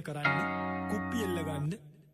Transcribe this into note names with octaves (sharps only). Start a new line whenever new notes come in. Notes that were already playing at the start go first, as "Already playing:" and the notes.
F#2 F#3 C#4 D#4 F5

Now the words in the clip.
කරන්න කුප්පි එල්ල ගන්න